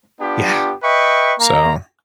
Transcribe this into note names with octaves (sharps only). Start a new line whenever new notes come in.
B3 D4 F4 G4
B4 D#5 E5 G5 C#6
A#3 A#5